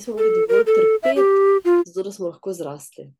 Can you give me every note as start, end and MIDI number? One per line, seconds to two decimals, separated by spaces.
0.18 0.44 69
0.49 0.61 70
0.67 0.96 69
1.03 1.11 76
1.16 1.57 67
1.65 1.80 65